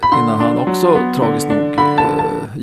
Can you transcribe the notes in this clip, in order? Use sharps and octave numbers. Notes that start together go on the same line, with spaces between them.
B5
D3 C6
D4
F#3
B3
D3
D4
D3 B5
A5
D3
A5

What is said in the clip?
innan han också tragiskt nog eh,